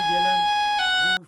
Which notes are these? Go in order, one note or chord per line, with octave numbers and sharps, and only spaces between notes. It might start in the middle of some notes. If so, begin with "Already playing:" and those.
Already playing: G#5
F#5